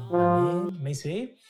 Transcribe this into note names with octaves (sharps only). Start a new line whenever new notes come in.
F3